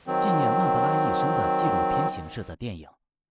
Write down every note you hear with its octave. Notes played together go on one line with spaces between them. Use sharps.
D#3 F#3 C4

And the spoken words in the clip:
纪念曼德拉一生的纪录片形式的电影。